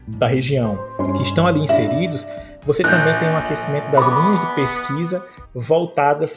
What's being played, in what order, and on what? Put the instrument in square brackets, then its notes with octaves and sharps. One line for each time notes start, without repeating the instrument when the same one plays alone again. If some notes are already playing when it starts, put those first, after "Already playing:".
[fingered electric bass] A2
[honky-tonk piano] C5
[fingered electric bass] G2 [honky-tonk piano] C#4 C6
[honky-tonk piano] D4 A#6 [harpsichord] E4
[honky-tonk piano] A#1 [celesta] F#6 G6
[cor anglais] B3 [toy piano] B5 D6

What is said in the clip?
da região, que estão ali inseridos, você também tem um aquecimento das linhas de pesquisa voltadas